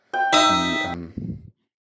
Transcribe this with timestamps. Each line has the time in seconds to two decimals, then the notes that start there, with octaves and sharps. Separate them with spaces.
0.13 G5
0.33 D#4 E5 D#6